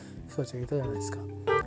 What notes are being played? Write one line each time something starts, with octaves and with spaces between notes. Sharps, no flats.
G2 D4 G#4
C#3 G4 A4 A#4